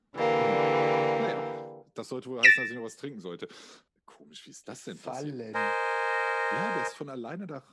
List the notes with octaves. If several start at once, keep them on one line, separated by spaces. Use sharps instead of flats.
D3 E3 G3 A#3
A6 A#6 D7 E7
A#4 C5 D#5 G#5